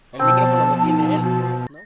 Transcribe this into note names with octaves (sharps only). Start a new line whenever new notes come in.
B2 F3 C4 C5 A5
D#4
F#4 A5